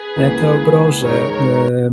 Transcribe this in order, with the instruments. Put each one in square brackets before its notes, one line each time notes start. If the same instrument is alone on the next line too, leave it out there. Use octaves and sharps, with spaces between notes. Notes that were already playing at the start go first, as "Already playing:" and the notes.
Already playing: [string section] G#4 B4
[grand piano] C#2 C#3 E3 A#3
[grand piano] G#2 D#3 G#3 D#4 [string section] A#4 C#5
[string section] A#4 C#5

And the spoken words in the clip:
e, te obroże